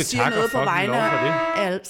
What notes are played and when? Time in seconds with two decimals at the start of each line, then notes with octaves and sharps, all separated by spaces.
0.22 F6 A#6
1.00 D#4 E4 C#5 E5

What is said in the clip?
siger noget på vegne af for det. alle,